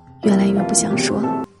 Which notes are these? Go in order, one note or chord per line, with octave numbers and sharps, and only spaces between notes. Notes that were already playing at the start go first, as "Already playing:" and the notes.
F1 F2 C3 G3 A#3 E4
F2 E3 A#3 F4
E1 E2 C3 G4
C3 E3 A3 A4